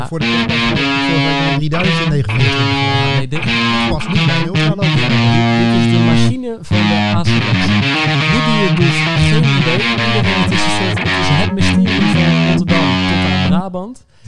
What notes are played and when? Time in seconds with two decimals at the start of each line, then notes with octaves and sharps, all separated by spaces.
0.22 A#2
0.49 A#2
0.76 C#3
1.84 E3
2.39 C#3
3.47 A#2
4.15 E3
4.28 E3
4.55 D#3
4.82 D#3
4.96 B2
5.10 A#2
6.72 G#2
7.26 A#2
7.40 G#2
7.53 F#2
7.67 G#2
7.81 C#3
7.94 D#3
8.07 D#3
8.15 C#3
8.21 D#3
8.80 C#3
8.89 D#3
9.06 E3
9.16 D#3
9.43 C#3
9.60 B2
9.78 A#2
9.97 A#2
10.24 F#2
10.52 G#2
11.05 F#2
11.60 F#2
11.86 F#2
12.00 G#2
12.14 E2
12.68 F#2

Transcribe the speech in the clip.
de, voor de podcast rijden. Ik heb vorige week nog een 3000 in 924 gelopen. Ja, nee, dit, echt. Past niet bij een ultraloper eigenlijk. Dit, dit is de machine van de A-selectie. Ja. Hoe die het doet, geen idee. Iedereen, het is een soort, het is het mysterie van Rotterdam tot aan Brabant.